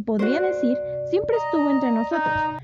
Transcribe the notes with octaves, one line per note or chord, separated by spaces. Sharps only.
F#4 C5 D5
D#5 A#5
D#4 A#5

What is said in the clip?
podría decir, siempre estuvo entre nosotros.